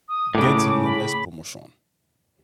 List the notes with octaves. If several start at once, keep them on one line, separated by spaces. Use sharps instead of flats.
D#6
A2 C#3 D6
B5